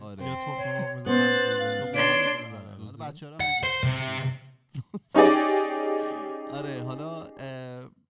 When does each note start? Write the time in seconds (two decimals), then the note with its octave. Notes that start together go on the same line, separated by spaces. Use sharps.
0.19 C4
0.57 C#5
1.06 B3 C#4 C5 F#6 A6
1.59 F5
1.95 D4 C#5 C6 D7
3.40 F#5
3.63 C5
3.84 C3
5.14 C#4 D#4 G4 G#4 D5